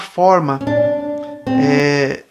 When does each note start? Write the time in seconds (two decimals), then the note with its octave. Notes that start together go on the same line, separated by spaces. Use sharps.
0.61 C#4
0.67 D4
1.47 C4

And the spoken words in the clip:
forma, é,